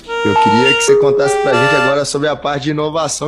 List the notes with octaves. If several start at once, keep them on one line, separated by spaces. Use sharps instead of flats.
A#4
A5
F7
G#4
G4
D5 F5 A5